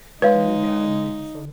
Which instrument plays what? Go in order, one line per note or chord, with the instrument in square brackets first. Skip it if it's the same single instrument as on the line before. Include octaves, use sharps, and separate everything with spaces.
[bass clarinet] G#3 [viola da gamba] D#4 [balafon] B4 [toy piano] C#5 F5